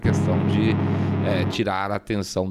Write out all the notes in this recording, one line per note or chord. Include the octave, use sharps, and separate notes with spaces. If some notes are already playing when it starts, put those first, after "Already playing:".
G2 C#3 E3 G#3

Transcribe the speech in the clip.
questão de é, tirar a atenção